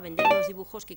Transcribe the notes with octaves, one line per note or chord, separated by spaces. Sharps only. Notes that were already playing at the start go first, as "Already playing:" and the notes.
D#5
A5
D5